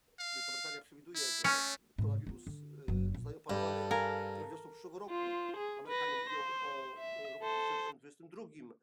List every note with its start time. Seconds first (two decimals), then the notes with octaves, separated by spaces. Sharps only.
0.19 F5
1.15 E4
1.44 A3 C#4
1.98 G#2 C3
2.27 B3 F4
2.47 D3
2.88 F#1 F#3
3.15 A#1
3.50 G2 G4 A4 B4
3.91 A#4 B4 F5 G#5
5.10 F4 C5
5.57 G#4
5.88 B4 A#6
6.30 C5
6.99 E5
7.42 A4 C5